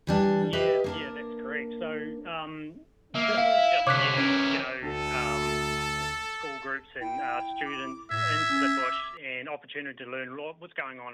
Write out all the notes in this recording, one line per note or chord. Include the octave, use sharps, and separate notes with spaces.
E3 G3 D4
G4 B4 D#5 E5
A#3 D4 A#4
A#3 E5
E4 F5
C2 D3 C#5 D6 F#6 B6
E3 C#4 A#4
D2 A4
E4 G5
D6
A2 E5 G#6
C#4
D6